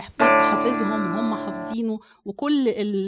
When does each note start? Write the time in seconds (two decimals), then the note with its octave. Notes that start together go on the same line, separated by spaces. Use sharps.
0.19 A2 D3 A5 D6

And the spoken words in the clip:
بيبقى حافظهم وهم حافظينه وكل